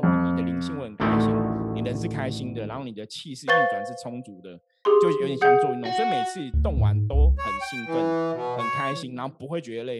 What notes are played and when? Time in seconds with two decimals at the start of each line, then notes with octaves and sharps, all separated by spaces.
0.03 F2
1.00 A1 D2 D3 D#3 A3 G5
3.48 B4 C5 F5 C#6 A6 G7
4.85 G4 G#4 C6
5.41 G#4 F#5 G6
5.85 F#4
6.54 D2
6.77 G#2
7.13 C2
7.38 C#5
7.62 G5
7.86 E3
8.34 B2
8.58 C#5